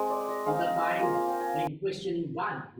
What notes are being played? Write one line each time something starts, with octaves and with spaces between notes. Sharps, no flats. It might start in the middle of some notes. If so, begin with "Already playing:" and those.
Already playing: G#3 C4
D5
D#5
G#3 C4 D#4 F5
A#5
A#3 F4 G#5
F5
G5
G#5